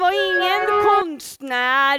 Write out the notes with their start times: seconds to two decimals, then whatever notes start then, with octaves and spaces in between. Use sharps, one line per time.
0.13 C#5
0.39 F#4
0.65 G#4